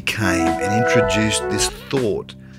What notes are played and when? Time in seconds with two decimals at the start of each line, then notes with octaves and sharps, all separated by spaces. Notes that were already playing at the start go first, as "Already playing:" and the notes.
0.17 E4
0.38 F#5
0.59 B4
0.79 E5
0.99 A5
1.19 A4
1.39 F#4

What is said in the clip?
came and introduced this thought